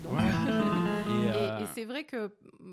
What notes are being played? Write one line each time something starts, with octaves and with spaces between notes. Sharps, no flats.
A2
E3
A3
G#3
F3
G#3
G#3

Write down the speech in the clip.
Donc, Ouais. Et, euh, et c'est vrai que,